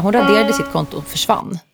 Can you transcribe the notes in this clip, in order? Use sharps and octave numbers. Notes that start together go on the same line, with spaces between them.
C#4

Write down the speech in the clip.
Hon raderade sitt konto och försvann